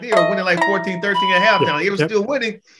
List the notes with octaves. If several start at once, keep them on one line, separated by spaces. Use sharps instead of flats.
A3 D#5
E4 A#5
B5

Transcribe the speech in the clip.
They were winning like 14, 13 at halftime. Yeah, they were still winning